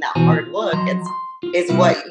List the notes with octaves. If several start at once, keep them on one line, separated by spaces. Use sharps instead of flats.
B2 E3 F#4 C5 G#5 A#5
F4
F3 F#3 D#5 A#5 C6
C6
F4
C3 G3 E4 F4 B4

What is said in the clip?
that hard look is is what